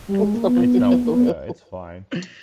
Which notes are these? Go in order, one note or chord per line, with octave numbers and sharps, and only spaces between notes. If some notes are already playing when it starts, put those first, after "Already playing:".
G3
G#3
A#3
B3
B3
A#3
B3